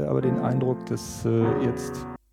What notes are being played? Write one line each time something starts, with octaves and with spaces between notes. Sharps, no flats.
A#2 F3 A3 C4
E2 C#3 F#3 B3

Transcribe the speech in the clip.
aber den Eindruck, dass äh, jetzt